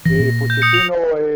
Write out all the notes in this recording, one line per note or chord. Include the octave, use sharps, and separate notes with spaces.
G1 E3 A#6
A#2
G6
D#6 G6 C#7
F7